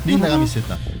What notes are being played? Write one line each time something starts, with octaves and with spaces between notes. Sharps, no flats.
C#4
G3
D#4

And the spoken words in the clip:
Linda camiseta.